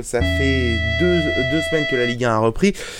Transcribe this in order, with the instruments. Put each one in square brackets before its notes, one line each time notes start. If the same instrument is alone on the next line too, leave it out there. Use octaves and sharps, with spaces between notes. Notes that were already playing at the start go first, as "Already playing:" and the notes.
[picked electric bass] E2 C#4 [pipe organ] E5